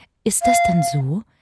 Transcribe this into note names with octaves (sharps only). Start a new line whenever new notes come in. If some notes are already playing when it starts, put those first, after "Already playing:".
F5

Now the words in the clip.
ist das dann so,